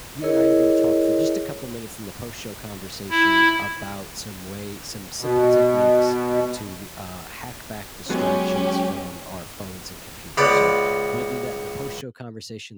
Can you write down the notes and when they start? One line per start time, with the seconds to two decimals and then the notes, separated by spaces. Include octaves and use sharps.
0.22 E4 G#4 A#4 C#5 D#5
3.10 E4
5.21 B2
8.10 F#3 G#3 B3 C#4 G4
10.38 C#2 B3 D5